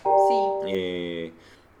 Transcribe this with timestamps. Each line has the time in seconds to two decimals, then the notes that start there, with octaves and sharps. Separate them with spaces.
0.05 G4 A#4 D5 G5 A#5